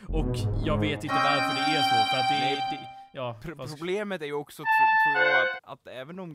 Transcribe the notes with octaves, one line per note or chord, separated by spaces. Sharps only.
F1
B2
G#2
D1
G#2
C4 C#4 D#5 G5
A5
F4 C5 F#5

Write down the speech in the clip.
Och jag vet inte varför det är så. För att det, Nej. det ja, Pro- vad- Problemet är ju också, tr- tror jag, att, att även de